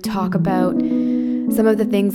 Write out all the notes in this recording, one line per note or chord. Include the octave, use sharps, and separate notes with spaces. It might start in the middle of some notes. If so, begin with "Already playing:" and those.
A3
G#3
F#3
E3
B3 D#4
C#4 E4
B3 D#4
B3 D#4
A3 C#4
G#3 B3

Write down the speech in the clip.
talk about some of the things